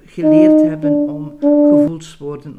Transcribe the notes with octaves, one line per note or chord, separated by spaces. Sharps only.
D#4
D4
D4